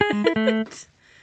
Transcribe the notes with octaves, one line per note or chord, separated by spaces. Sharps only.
G#4
G#3
E4
A3